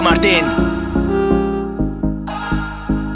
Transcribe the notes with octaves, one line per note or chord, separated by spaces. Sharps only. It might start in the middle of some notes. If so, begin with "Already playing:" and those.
Already playing: E4
G4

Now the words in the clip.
Martín.